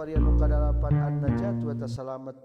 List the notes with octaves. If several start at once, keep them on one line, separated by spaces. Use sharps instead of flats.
A#1
D3
A#2